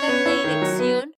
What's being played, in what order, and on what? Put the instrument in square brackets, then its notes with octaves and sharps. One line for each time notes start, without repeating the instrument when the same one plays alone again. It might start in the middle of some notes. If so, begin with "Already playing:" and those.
Already playing: [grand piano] C#4 [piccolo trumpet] C#5
[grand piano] B3
E4
D#3
F#3
B3